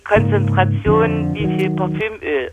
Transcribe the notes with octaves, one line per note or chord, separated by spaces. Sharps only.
G#2 C#3 A#3
F2 D3 F3
D#3 F#3